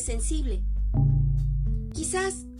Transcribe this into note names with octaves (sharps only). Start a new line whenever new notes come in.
G1
A2 C#3